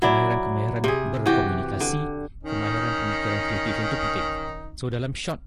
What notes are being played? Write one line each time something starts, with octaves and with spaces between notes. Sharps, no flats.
F#3 E4 D5
C3 G#4
E3 F#4 G4
D3
D#3 C#4 D#4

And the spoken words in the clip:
kemahiran-kemahiran berkomunikasi, kemahiran pemikiran kreatif yang itu penting. So dalam short